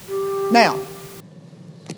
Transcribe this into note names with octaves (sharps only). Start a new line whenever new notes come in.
G4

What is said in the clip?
Now,